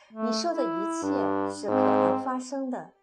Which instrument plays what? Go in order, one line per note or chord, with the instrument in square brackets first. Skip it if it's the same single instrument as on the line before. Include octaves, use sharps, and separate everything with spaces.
[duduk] A3
E4
[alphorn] G2 [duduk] D4
[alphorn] G#2 [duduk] C4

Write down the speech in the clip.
你说的一切是可能发生的。